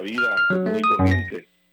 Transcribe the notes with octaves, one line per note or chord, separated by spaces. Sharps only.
F6
F6
F#3
A3
D#6
F#2
A#6